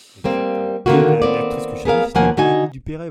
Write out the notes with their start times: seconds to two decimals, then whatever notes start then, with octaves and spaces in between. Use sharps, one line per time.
0.24 G3 A#3 C4
0.86 D3 D#3 G#3 A#3 F4 F#4
1.22 B3 C4 D5
1.85 B3 G#4 A#4 F5
2.15 D#2 B2 F3 A#3 F#5 G#5
2.37 D3 D#4 F#4 D#5 G#5